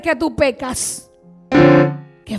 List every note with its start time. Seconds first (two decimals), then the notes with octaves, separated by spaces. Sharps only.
1.52 C4
1.54 D3
1.57 F3
1.60 C#4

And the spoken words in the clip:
que tú pecas. Qué